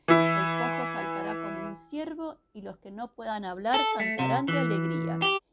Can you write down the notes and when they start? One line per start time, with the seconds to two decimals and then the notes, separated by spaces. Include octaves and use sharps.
0.08 E3 E4
3.74 A4
4.00 A3
4.19 C3
4.48 E3
5.22 G4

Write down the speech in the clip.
el cojo saltará como un ciervo y los que no puedan hablar cantarán de alegría.